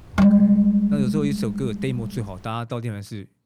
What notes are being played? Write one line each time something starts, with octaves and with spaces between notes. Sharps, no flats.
G3 G#3